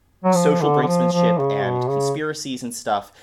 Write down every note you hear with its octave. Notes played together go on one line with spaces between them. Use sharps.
F#3
F3
D3
D3
F3
F3
C#3
B2
C#3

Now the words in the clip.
social brinksmanship and conspiracies and stuff.